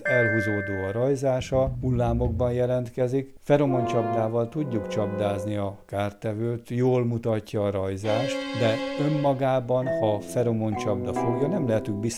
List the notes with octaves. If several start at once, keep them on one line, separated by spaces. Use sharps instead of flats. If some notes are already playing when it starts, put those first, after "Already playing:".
D5 G6 A6 C7
F2
G2
B2
E2
F3
C2
F2
G#2
B2 G3 A3 A#3 F4
F#3 G#3 C4 B4 C5
C#4 C5
E3 E4 E5
F2
B2 F#4 F#5 G5
C4 E4 G4 F#5 G#5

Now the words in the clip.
elhúzódó a rajzása, hullámokban jelentkezik, feromoncsapdával tudjuk csapdázni a kártevőt, jól mutatja a rajzást, de önmagában, ha feromoncsapda fogja, nem lehetünk biztos